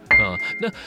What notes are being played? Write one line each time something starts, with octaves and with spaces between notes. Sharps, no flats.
C7